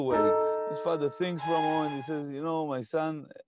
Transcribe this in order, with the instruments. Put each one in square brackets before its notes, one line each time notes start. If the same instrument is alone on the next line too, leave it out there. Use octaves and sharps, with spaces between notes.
[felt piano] D#4 A4
[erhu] G#5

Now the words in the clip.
way. His father thinks for a moment he says you know my son